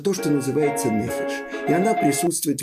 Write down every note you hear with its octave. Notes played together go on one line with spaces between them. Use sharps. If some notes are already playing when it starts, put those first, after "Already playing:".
C#4 E4 A#4 G5
C#4 E4 A#4 F5
C#4 E4 G#4 C#5
C#4 E4 G#4 E5
F5
F5
E4 G#4 F5